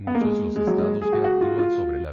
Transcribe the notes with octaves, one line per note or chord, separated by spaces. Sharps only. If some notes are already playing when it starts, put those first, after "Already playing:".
B3
A#3
G#3
G#3
F#3
G#3
G#4
F#4
F#4
F4
F4